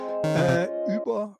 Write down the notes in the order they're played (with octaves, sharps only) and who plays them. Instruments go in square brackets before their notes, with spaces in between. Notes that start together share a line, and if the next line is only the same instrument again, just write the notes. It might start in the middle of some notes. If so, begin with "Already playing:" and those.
Already playing: [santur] G#3 C4
C5
[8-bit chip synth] D#3 [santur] C#4
[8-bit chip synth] C#3 [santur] F4
[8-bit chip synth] C3
[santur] D#5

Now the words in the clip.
äh, über